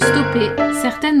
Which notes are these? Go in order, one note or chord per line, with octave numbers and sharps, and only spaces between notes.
G1 C4 A#4 F#6 G#6
D4 E5